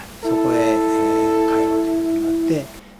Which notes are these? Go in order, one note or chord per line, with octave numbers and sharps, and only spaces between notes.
E4 A4